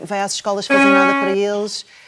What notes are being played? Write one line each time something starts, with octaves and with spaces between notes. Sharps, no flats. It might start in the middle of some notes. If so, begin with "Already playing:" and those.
C#4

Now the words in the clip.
vai às escolas fazer nada para eles